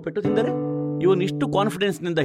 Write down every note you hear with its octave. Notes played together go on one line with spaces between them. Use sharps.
D3 B3